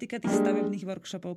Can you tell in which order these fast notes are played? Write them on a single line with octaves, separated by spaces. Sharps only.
A#3 G3 D4 G#3